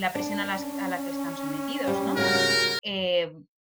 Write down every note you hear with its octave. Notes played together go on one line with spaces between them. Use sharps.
D4
C#4
G3
C#3 F#4 A#4